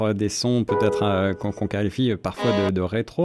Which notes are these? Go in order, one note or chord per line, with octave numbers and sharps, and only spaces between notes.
G#4 B4
G#3 B3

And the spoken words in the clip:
euh, des sons peut-être euh, qu'on qualifie parfois de, de, rétro.